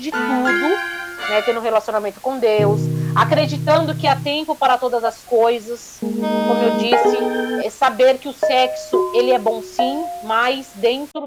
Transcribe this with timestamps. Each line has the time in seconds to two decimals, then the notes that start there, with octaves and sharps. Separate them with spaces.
0.12 A3 B3 A5 F6 F#6
0.45 F4 G5 F6 G#6 C7
1.19 D5 F5 F#5
2.59 B2 D#3
6.02 G#3 A#3
6.22 D#4
6.92 D#4 A#4 F5 G#5
7.04 B3 G#4 A4 G5
8.43 D#5
8.93 F#4
9.79 F5